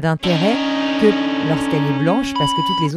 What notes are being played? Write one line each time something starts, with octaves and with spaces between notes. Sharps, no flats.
D3 C#4 D#4
B5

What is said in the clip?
d'intérêt que lorsqu'elle est blanche parce que toutes les